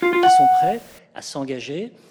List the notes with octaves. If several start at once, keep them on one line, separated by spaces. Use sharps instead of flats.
F4
F4
F#5